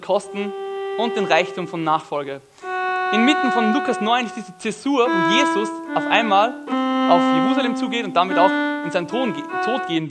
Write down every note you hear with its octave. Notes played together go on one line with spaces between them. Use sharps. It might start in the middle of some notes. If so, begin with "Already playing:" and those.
G4
F#4
E4
D4
C4
D4
E4
F#4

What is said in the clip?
Kosten und den Reichtum von Nachfolge. Inmitten von Lukas 9 ist diese Zäsur, wo Jesus auf einmal auf Jerusalem zugeht und damit auch in seinen Tod gehen